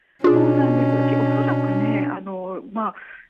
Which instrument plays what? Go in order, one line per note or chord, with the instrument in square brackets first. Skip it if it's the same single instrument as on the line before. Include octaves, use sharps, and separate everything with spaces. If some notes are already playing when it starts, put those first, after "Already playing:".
[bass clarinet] B2 [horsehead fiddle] C#4 [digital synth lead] D4 [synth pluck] F4 G#4